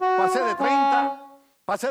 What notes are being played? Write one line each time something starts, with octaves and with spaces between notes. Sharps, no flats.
F#4
F4
C#4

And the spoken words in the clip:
pasé de 30, pasé